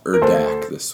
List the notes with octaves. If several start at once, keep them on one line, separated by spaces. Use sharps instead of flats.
A#4
D2 A4 C5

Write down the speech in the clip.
or Dak this